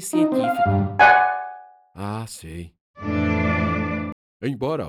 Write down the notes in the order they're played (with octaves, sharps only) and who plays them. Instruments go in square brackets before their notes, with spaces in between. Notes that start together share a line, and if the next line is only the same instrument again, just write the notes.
[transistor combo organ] D#4
C4
F5
G2
[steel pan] D5 F#5 G#5
[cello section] F2 A2 E3 D4 D5